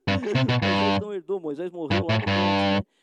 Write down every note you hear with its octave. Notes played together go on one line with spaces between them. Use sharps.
G2
C3
B2
G2
G2
A2
G2